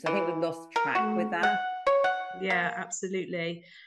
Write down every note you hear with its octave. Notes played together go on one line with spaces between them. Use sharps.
E3
A#4
F#4
F#5
C#5
F#5
A#3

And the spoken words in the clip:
So I think we've lost track mm. with that. Yeah, absolutely.